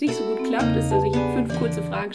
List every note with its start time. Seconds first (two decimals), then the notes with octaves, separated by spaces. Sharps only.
0.07 E4 F#4 A4
0.39 C4
0.59 E2 C#3 A#3 D#4
0.91 G4 B4 A5
1.13 B3 D4 G#4
1.50 D3 E3 D4 D5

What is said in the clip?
nicht so gut klappt, ist, dass ich fünf kurze Fragen